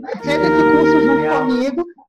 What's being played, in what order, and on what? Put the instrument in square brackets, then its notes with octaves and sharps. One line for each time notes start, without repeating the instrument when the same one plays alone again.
[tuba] D#2 [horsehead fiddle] A#4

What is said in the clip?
fez esse curso junto comigo,